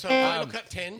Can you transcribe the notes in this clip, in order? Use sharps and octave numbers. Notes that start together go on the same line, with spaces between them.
C4